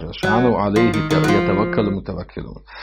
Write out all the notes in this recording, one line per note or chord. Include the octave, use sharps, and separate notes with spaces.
F#3
F3
D#3
D#3
F#3
F3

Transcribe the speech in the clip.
Đelšanu, alaihi je tevakelu mutavakilu.